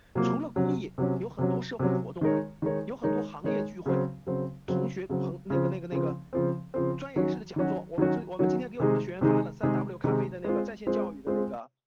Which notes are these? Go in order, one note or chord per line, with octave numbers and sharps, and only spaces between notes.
C3 F#3 A#3 F4
C3 F#3 C#4
C3 F#3 C#4
C3 F#3 C#4
C3 F#3 C#4
D#3 G#3 D#4 A#4 C#5
D#3 G#3 D#4 A#4 C#5
D#3 G#3 D#4 A#4 C#5
D#3 G#3 D#4 A#4 C#5
C#3 F#3 C4
C#3 F#3 C4
C#3 F#3 C4
C#3 F#3 C4
C#3 F3 C4
C#3 F3 C4
C#3 F3 C4
C#3 F3 C4
D#3 F#3 C#4 F#4
D#3 F#3 C#4 F#4
D#3 F#3 C#4 F#4
D#3 F#3 C#4 F#4
C3 D#3 G#3 D#4 G#4
C3 D#3 G#3 D#4 G#4
C3 D#3 G#3 D#4 G#4
C3 D#3 G#3 D#4 G#4
G#3 C4 F4
G#3 C4 F4
G#3 C4 F4